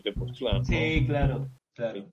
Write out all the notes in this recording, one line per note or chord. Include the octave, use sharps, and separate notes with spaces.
B2
B2
A#2
B2
C#3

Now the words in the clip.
Tepoztlán, ¿no? sí, claro, El claro.